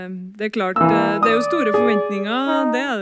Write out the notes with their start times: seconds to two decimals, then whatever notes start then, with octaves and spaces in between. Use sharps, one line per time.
0.76 E3 A#3 E6
1.23 D5 D#6
1.74 G#4
2.48 D#4